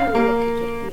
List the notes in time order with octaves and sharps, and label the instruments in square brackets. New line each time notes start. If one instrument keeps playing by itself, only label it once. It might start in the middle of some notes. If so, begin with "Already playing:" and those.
Already playing: [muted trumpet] F5
[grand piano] A#3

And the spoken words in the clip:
no lo que yo me